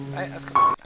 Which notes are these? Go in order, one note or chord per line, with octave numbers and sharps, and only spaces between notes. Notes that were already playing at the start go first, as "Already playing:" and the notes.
Already playing: C#3
C#6